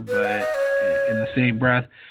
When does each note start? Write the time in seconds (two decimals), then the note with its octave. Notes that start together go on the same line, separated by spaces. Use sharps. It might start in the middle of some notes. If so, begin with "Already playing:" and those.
0.08 B4
0.24 F#5
0.40 D#5
0.54 C#5